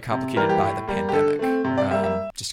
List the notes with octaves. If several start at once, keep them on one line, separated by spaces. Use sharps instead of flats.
C3
E3 G3 A#3 A#4
G4
A2
G3 A#3
G4
D3 A4
A3 C4
C3
D5
G3 A#3 E5
E5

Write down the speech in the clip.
complicated by the pandemic. Right. Um, just